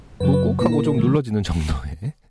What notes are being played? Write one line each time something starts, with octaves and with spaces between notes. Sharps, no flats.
F#2 C#3 F#3 B4
B4
A#2 A#3 E4 B4
A#4
A#4
C#3 E3 G#3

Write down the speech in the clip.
꾹꾹하고 좀 눌러지는 정도의